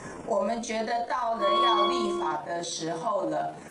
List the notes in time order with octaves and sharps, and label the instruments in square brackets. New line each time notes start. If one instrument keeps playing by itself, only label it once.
[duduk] F4 [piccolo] C#6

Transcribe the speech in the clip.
我们觉得到了要立法的时候了。